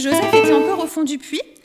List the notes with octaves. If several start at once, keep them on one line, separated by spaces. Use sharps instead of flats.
E4
G4
A4
D#4